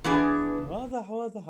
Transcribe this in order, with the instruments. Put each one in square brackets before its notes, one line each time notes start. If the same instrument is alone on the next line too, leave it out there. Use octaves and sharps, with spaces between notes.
[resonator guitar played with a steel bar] E3 B3 D4 G#4